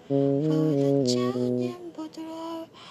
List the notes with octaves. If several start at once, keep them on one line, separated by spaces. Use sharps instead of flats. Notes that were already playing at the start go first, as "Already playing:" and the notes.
C#3
D#3
C#3
B2
B2